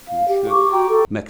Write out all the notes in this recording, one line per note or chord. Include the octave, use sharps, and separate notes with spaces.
F5
G4
C#6 D6
F#4 G5 A#5
A4